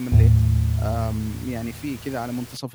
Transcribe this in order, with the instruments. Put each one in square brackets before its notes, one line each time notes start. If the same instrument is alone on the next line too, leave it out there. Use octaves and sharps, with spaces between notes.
[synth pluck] D#2 A2